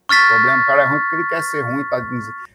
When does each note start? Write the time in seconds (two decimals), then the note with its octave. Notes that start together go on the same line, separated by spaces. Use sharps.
0.09 C#6 F6 A6 B6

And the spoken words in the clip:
Problema, o cara é ruim porque ele quer ser ruim. Tá dizendo,